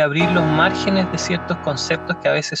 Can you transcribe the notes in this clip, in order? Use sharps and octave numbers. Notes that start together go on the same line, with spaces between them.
F1 B2 D#4 G#4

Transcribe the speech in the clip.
abrir los márgenes de ciertos conceptos que a veces